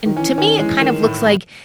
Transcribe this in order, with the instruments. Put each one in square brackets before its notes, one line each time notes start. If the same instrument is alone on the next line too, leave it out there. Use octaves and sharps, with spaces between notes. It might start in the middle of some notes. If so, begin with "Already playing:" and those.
[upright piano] D#3
[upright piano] E3 [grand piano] C#4
[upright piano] D#3 [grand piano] C#4
[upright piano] E3 [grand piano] G#3
[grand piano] D#3
A2